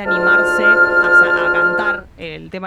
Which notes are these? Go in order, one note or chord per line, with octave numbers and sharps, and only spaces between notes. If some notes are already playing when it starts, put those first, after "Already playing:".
D2 G#2 F4 A5 F6